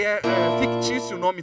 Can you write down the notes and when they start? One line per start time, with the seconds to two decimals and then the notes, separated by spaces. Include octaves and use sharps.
0.24 A#2 D4 E4